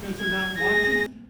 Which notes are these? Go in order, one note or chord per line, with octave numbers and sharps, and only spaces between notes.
G#6
G#4 A#6